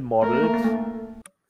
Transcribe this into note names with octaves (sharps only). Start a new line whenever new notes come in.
A3 A#4
A#3
A3
A#3
A3